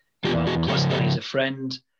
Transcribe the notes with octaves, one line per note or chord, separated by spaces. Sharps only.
E2 F4 G4
F#4 G#4
C#3 F3 G4 A4
G4 A4